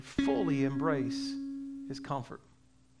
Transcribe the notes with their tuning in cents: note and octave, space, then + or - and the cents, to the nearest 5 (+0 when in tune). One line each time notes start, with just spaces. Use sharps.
C#4 -15